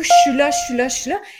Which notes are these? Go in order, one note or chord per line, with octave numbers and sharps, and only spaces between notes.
F5